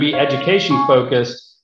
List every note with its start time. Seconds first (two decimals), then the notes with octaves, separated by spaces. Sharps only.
0.13 C#5 F5
0.70 G#5 C#6